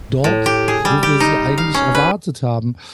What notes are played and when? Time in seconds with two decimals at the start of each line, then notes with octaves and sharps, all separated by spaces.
0.24 A2
0.46 G4
0.68 G#4
0.85 G3
1.03 G4
1.20 D#4
1.58 F5
1.74 C#4
1.95 B4